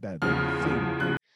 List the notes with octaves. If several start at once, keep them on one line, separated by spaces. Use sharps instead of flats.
E2 C#3 F3 F6
E2 C#3 F3
C#3 F3 F#6